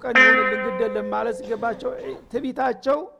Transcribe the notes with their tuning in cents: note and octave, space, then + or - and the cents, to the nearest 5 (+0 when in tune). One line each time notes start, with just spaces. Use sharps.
C4 -30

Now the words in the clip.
ቀን ይሁንልን ግደለም ማለት ሲገባቸው ትቢታቸው